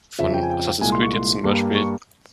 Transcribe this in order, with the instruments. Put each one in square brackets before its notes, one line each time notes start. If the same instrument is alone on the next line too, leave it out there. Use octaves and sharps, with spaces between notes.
[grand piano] F2 C#3 F3 E5
G5
G#5
G5
C2 A#2 G#3 G#5
C6
C#6
C6
G2 G3 A#3
C#6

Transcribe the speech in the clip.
von Assassin's Creed jetzt zum Beispiel.